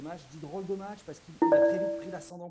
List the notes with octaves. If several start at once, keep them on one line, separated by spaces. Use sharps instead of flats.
E4
D5
D5